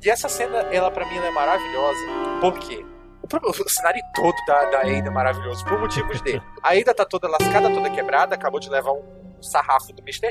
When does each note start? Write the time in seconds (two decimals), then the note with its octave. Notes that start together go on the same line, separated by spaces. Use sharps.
0.24 G4 G#4 C#5 D5 F#5
1.02 E4 B4 A#5 B5
2.08 D4 F4 G4 E5
3.77 F#5
4.14 G#5 A#5
4.62 F#4 C#5 E5
4.81 F#2 G3 A6
5.66 D#4 D5
7.40 F#3 G4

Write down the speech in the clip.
E essa cena, ela para mim, ela é maravilhosa. Por quê? O, o cenário todo da, da Ada é maravilhoso, por motivos de. A Ada tá toda lascada, toda quebrada, acabou de levar um, um sarrafo do Mr.